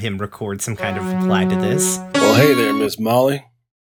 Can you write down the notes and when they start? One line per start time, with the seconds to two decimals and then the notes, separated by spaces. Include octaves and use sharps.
0.78 F#3
2.14 C#4 C#6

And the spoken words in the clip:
him record some kind of reply to this. Well, hey there, Miss Molly.